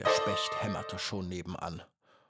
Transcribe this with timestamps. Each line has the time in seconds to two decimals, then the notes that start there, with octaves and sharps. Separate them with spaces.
0.05 A4 C5 D5 D#5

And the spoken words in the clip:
der Specht hämmerte schon nebenan.